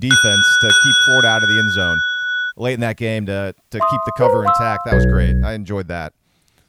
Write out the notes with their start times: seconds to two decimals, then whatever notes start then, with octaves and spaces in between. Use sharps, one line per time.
0.11 F#6
0.70 F#6
3.80 E5 C6 D#6
4.20 B4 C5 A#5
4.45 F5 C6 E6
4.92 B1 G#6